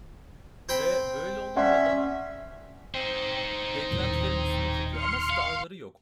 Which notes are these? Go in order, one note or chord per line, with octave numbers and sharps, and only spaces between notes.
C4 G5 B5
C#4 D5 E5 F#5 C6
C4 D#4 C5
C4
D#1 A2 D#3
C6 F6 C#7
F5